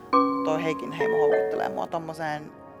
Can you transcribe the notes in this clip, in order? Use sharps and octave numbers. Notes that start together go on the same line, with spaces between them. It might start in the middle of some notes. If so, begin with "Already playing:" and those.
C#4 B4 C6 D6
A4
C#5 D#5 F#5